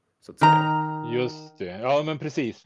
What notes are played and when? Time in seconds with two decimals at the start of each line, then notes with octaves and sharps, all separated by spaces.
0.41 D#3 A#5